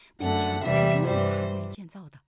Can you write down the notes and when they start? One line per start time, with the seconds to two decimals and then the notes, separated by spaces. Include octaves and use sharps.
0.22 F#2 D3 A3 F#5
0.64 E2 C3 E3 G3 E5
1.06 G2 E3 G3 C5